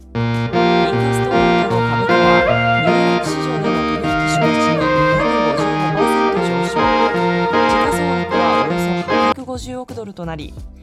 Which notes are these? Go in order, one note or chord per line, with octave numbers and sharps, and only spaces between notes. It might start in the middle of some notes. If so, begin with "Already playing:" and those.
A#2
F3 A#3 F4 G4
A#2
F3 A#3 F4
A#2 A#4
F3 A#3 F4 C5
A#2 F5
F3 A#3 F4 D#5
D#3 G4
A#3 D#4
D#3 F5
A#3 D#4 D#5
D#3 C5
A#3 D#4 D5
D#3 G#4
A#3 D#4 G4
F3 A#4
A#3 D#4 G#4 C5
F3
A#3 D#4 G#4 C5
F3
A#3 D#4 G#4 C5
F3
A#3 D#4 G#4 C5